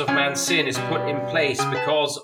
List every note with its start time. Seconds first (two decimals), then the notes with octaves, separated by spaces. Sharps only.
0.08 F3 C#4 C#5 G#5
0.47 C#4
0.75 B2 G3
1.59 C#3 G#4 G5
1.75 B4 A5